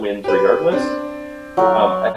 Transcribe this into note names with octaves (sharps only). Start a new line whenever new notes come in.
G4 B4
C4 D4
F#3 A#4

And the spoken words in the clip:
wins regardless. Um, a